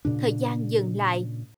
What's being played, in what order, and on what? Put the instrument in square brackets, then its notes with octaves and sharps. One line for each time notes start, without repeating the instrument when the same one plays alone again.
[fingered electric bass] A#2 C#3 D4